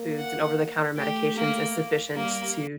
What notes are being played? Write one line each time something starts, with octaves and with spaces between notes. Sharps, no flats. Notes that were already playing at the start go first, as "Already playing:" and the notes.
Already playing: A#3
F#5
A3 G4
A#3
G3 A#3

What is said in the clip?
foods and over the counter medications is sufficient to